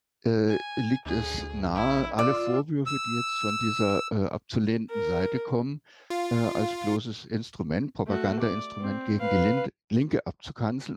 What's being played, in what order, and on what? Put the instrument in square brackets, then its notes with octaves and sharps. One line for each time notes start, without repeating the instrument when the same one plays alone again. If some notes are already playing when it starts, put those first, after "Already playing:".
[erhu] G#5
[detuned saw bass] D2 [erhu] G#4
[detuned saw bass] A#1 [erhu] E4
[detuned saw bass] F4 [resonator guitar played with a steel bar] D5 [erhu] E6
[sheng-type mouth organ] E6
[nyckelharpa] A#4
[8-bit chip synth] F4
[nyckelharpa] A3 F#4
D5
C4
B4 F5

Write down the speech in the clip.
äh, liegt es nahe, alle Vorwürfe, die jetzt von dieser äh, abzulehnenden Seite kommen, äh, als bloßes Instrument, Propagandainstrument gegen die Linke abzukanzeln.